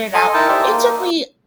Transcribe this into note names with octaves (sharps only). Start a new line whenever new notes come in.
A4 D#5 G#5 C6
D#4 E4 A#4 G5 A5
G4 C5 D5 E5
A#3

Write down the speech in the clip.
it out. It took me